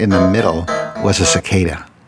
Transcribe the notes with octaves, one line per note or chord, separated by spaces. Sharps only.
C3 E3 G#3
D#2 A5
D#3 A3 C4 E4
A2
E3 C4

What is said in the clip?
in the middle was a cicada.